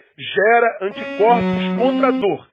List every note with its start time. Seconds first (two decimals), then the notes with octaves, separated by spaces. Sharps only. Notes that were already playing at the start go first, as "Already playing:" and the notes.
0.92 C#4
1.28 F#3
1.79 C4